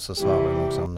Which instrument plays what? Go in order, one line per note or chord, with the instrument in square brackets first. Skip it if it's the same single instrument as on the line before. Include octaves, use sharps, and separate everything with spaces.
[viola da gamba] C3 E3 G3 [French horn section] G4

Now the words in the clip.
så svarer hun noe sånn